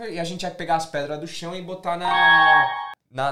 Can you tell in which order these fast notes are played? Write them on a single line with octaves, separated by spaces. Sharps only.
A#5 G5 C#6 G#6 G#5